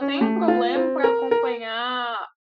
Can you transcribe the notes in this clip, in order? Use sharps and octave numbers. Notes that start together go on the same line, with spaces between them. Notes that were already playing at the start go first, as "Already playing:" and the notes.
Already playing: C#4
A3
F4
C4
A#4
A#4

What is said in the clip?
tem um problema para acompanhar